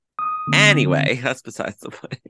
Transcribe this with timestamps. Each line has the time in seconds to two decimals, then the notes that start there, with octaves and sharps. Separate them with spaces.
0.19 D#6
0.47 D3 A#3 C4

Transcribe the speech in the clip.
Anyway, that's besides the point.